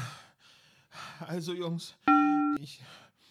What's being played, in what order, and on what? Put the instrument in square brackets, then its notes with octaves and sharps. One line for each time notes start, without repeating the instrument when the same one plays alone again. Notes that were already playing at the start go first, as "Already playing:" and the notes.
[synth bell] D4